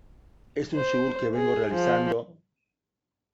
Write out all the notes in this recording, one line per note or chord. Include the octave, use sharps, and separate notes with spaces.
C5
G#4
F3